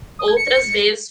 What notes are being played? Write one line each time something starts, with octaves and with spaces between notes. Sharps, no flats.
D#6
G#6
C#7